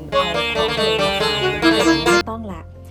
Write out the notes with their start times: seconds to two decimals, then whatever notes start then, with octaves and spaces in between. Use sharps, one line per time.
0.12 G#3 C#5
0.34 A#3 D5
0.55 A3 D5
0.68 A#3
0.77 A3 D#5
0.98 G3 D5
1.20 G#3 A4
1.41 F#4
1.62 A#3 E4
1.71 A3
1.79 A#3 E4
2.06 A#3 F4